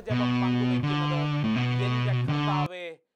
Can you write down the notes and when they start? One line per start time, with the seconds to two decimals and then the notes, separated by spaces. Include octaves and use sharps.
0.10 B2
0.83 D3
1.44 A2
1.56 B2
2.29 D3